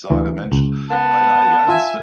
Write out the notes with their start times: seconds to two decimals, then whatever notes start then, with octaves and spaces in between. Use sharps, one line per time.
0.10 D2 E3
0.52 C#2
0.90 B3 A5
1.69 F4 E5 G#5